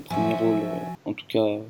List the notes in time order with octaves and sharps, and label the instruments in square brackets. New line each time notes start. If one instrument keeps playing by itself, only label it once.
[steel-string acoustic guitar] F3 F#4 [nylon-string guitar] F#3 [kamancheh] E5 [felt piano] G#5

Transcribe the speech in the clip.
premiers rôles, euh, en tout cas.